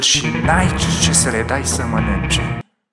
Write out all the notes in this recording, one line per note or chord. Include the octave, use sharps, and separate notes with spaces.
D3
D#3
E3
C2 F2 F3
C2 D#3
E2 A#2 E3
E2 A#2 E3
A#2
A#2
A#2
A#2
C2 D#3
C2
D#3
E3
A#2 D#3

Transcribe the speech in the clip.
și n-ai ce să le dai să mănânce.